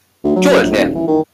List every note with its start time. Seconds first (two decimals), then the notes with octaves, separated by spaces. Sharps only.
0.24 D2
0.36 F#3
0.49 F#2
0.61 A#1
0.77 D#1
0.95 E3
1.08 D#3